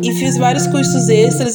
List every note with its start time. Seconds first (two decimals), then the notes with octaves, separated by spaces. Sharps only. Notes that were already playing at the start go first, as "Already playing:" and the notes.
Already playing: F3
0.08 A#5
0.24 C#3 G#5
0.41 F#5
0.57 F3 F5
0.91 C#3
1.24 D#3 F5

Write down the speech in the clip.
e fiz vários cursos extras